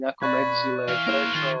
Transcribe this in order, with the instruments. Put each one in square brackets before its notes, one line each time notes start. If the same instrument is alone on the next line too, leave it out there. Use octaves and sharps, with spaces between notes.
[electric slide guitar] B2 D5 [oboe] B5 [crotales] C#6 F#6 G#6
[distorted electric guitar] E3 [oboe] F5
[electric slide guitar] A#3 E4 [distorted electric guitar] A#4 C5
[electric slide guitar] D#3 [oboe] F4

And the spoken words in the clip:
nejakom exile, prečo,